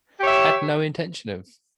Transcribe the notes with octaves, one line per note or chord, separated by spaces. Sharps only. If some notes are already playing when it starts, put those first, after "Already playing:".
G4 C#5 E5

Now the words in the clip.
had no intention of